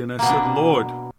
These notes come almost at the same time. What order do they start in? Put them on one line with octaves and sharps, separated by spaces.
A#3 B2 B3 D4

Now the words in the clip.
And I said, Lord,